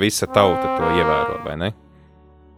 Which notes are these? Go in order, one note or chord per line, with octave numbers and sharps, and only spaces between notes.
C4
A#3